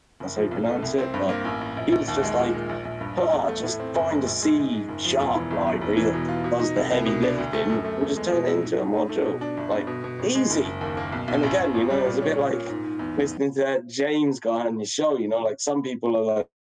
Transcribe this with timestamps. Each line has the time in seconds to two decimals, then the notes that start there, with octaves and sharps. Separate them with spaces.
0.20 F#1
0.36 F3
0.51 B1
0.68 A3
0.83 C2
0.98 C4
1.14 G2
1.29 A#3
1.45 A1
1.61 A1
1.77 A#1
1.92 A#1
2.08 D#2
2.23 G#3
2.39 A#2
2.54 A#2
2.69 A#1
2.85 A#1
3.01 G2
3.17 G2
3.32 E2
3.48 A3
3.64 A2
3.80 C4
3.94 F#1
4.11 G#3
4.26 A#1
4.42 G#3
4.57 G#2
4.73 G#2
4.89 F#1
5.04 F3
5.20 E1
5.35 E3
5.50 G1
5.66 G1
5.81 E1
5.97 E3
6.14 B2
6.28 F4
6.44 B2
6.60 D#4
6.76 C2
6.91 C2
7.06 B2
7.22 D4
7.38 D2
7.53 A3
7.70 F#2
7.85 A3
8.01 E2
8.16 G#3
8.32 B2
8.47 E4
8.63 G#2
8.78 G#2
8.94 G#2
9.09 A3
9.25 B2
9.41 D4
9.57 G1
9.72 G1
9.87 B2
10.04 B2
10.19 G#1
10.35 G#3
10.50 F#1
10.65 F#1
10.81 D#2
10.97 A#3
11.13 B1
11.28 B1
11.43 A1
11.59 A1
11.74 G#1
11.90 G3
12.06 A#2
12.22 C#4
12.37 A#2
12.52 A#2
12.69 G#2
12.84 G#2
12.99 E2